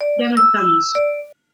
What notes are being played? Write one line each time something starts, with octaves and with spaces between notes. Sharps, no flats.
D5
E6
D5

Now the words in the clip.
ya no estamos.